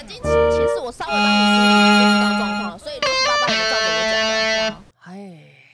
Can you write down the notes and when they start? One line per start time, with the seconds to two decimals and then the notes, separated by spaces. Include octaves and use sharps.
0.24 D#2 A#4 D5
1.08 G#3 G#4 F6
3.03 C5 D5
3.26 D5
3.49 A3